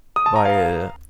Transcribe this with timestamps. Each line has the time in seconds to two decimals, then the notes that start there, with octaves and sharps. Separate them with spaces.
0.16 D#6
0.26 A5
0.36 A#5
0.45 F5